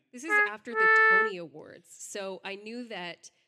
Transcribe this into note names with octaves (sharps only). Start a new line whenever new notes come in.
G#4
A4